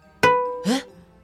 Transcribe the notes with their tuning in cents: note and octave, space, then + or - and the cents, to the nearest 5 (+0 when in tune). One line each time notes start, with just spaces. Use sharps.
B4 +5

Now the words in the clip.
哎，